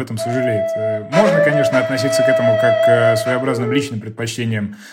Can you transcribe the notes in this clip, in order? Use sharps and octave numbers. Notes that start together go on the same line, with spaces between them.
E5
F5
E5
E5
C#5
D5
E5
E5
E5
A#4
G4
A4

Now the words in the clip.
этом сожалеет. Э, можно, конечно, относиться к этому как к своеобразным личным предпочтениям